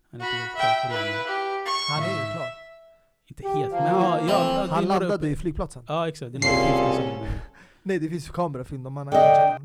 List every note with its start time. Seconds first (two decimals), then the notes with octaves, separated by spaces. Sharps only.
0.20 F#4 B5
0.56 E5 G5
0.90 E4 B4
1.27 G4
1.66 C#6
2.00 E5
3.43 G4
3.72 F3 A#3
4.28 E3 A3 C4
6.42 C2 C#3 A#3 C#4 F4 A4 C7
9.12 D3 D#5 G5